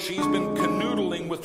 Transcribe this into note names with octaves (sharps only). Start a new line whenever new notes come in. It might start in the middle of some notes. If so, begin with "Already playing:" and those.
F2 D3 G#3 D4 C#6
D#4 C#6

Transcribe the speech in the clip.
she's been canoodling with